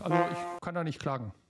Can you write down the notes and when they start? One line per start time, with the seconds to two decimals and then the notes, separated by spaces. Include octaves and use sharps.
0.11 F3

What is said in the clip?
Also ich kann da nicht klagen.